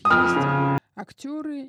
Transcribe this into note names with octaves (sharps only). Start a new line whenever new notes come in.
D#6
F2 F6
C#3